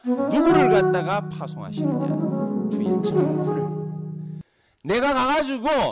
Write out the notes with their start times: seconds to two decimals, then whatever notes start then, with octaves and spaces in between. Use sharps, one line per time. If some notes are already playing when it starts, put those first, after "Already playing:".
0.05 B3
0.17 C#4
0.28 D#4
0.38 E4
0.49 D#3 F#3 F#4
1.68 G#3
1.77 D#3 F#3 D#4
1.84 C#4
1.92 B3
2.00 C#4
2.09 E3 G#3 D#4
2.19 E4
2.24 F#3 A3 C#4
2.40 G#3 B3
2.50 B3
2.56 F#3 A3
2.72 G#3 C#4
2.86 F#3 F#4
2.98 E3
3.04 G#4
3.11 D#3 F#3 F#4
3.21 C#4
3.25 D#4
3.36 F#4
3.46 G#4